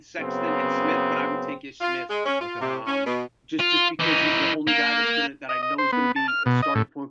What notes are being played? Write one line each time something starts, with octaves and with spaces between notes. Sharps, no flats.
F#2 C#3 B3 C4
F4
G#3
C#4
F4
C3
C#4
B2
F4
E3 D#4
A#3
D#5
D#5
C5
B3
A5
F6
B2
D#5
A2